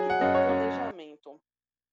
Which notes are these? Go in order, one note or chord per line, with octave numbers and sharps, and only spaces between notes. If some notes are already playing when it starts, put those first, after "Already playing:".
Already playing: F#3 G#4
F#5
F#2 D#5
C#5
F#2